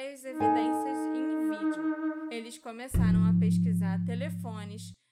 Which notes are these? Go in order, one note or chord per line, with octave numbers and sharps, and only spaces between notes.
D#4
A4 G#5
D#4
G#2 F3